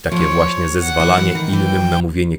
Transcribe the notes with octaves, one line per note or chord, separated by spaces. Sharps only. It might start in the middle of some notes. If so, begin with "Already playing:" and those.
F3 C#5
F#5
E3
E3
D#3
E3 G5